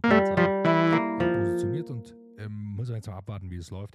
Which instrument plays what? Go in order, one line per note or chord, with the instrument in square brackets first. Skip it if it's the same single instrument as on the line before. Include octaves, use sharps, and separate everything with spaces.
[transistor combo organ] A#3
[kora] G3 [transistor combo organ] A3
[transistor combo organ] F3 [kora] G3
[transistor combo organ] E3 [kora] E4
[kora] A#3
F3